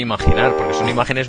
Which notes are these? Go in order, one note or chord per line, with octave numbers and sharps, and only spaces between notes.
D#2 G4